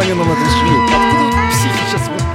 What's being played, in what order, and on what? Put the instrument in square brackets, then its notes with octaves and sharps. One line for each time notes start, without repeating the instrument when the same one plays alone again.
[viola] A#3 B5